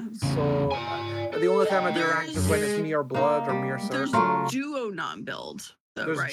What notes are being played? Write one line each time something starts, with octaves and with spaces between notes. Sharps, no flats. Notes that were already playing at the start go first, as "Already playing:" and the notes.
E2 C#3
D5 G#5
A4
D#5 G5
F#2
G#3
A#3 D#4
G3
F#3 A3 F4 A#4